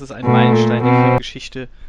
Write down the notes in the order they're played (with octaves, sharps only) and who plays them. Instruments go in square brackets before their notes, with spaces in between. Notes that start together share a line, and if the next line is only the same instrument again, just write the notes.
[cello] B2 [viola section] A3
[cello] A#2
[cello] B2 [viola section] C4